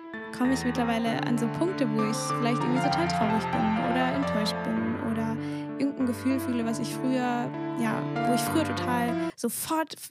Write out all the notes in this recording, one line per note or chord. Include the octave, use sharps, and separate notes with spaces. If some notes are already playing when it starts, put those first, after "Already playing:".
Already playing: E4
A3 A6
E2 A#6
C4
D3
A3
D3
C4 D6
D3 D6
F3 A#5
F5
G5
F2
F5
C3
A5
F2 G5
F5
F3
E5
F2
D5
A3
G2
D3
D4
A3
G2
E4
D3
A3
D3
E4
D3
A#3 F5
G2
F3
E4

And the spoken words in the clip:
komme ich mittlerweile an so Punkte, wo ich vielleicht irgendwie total traurig bin oder enttäuscht bin oder irgendein Gefühl fühle, was ich früher, ja, wo ich früher total sofort